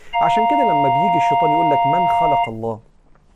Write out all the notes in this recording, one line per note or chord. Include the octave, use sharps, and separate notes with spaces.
F5 A#5